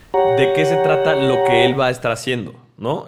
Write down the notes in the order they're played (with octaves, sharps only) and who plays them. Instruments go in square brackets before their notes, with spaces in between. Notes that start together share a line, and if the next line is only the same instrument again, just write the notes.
[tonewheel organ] G4 C#5 F#5 A#5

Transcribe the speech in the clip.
de qué se trata lo que él va a estar haciendo, ¿no?